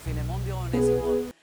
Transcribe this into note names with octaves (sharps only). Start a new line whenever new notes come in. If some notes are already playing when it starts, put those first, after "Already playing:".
B1
B3 G#4 B4